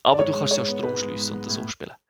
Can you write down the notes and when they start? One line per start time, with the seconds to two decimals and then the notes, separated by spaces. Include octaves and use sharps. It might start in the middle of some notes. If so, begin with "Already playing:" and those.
0.14 D5
0.18 G#2 C#5
0.35 G#3
0.50 G#2 C#5
0.67 B3
0.83 G#2 B4
0.99 G#3
1.15 G#2
1.32 B3
1.49 A2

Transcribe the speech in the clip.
aber du kannst ja Strom schließen und so spielen.